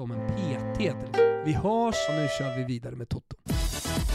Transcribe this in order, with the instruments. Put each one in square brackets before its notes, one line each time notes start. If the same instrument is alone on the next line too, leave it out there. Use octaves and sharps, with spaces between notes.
[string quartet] A2 C4
[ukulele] G4 A#4
[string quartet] D5 E5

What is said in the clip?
om en PT till exempel. Vi hörs, och nu kör vi vidare med Toto.